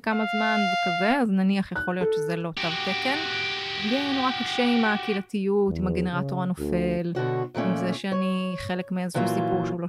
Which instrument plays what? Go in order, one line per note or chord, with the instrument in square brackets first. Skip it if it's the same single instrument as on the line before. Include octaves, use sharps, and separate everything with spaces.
[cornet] F5
[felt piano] F#6
A4
[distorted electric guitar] F#4 G4
[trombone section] E2
C#3
D2
[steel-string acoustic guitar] B2 D3 F#4 C#5
D#2 A#2 A3 C#4 D5
C#5
A#2 E3 F#3 A#3 F4